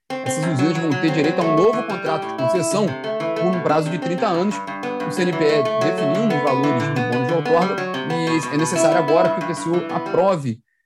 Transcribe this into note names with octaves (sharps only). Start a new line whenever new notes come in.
C4
C4
F#2
F#3
F#3
F#3
C4
F#3
A3
A3
E3
G3
G4
A2
E4
E4
D3
C3
A3
E3
A3
B2
D4
C3
C4
C3
G2
G2
G2
B3
G2
F#3
E3
A3
A3
F#3
A3
D3
B3
B3
E3
D3
B3
B3
D3
B3
G3
F#3
C3
B3
B2
B2
B2
E4
B3
E4
G2
G2
G2
E3
B3
G3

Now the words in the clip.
essas usinas vão ter direito a um novo contrato de concessão por um prazo de 30 anos. O CNPE definiu uns valores de bônus de outorga e é necessário agora que o TCU aprove